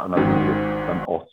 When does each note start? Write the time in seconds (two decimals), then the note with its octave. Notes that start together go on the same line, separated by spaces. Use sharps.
0.16 G#1 G#2 D#3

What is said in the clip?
Analyse dann auch